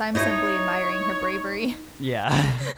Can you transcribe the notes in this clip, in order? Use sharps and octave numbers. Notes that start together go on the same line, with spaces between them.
D#4 E4 C#5 D#5